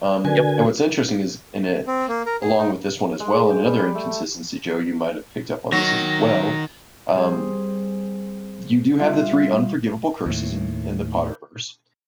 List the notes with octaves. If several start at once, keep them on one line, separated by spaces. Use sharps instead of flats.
D3 F#4 A#4 B4 G#5
C4
A#3
A#4
G#4
D#4
G#3
G5
G3
G3
A3
D#3 F#3 A#6
G3 C4 G4 G#4 C5
G3 F4 E5 F5 E6
D#2 A2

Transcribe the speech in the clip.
Um, Yep. And what's interesting is in it, along with this one as well, and another inconsistency, Joe, you might have picked up on this as well. Um, you do have the three unforgivable curses in, in the Potterverse.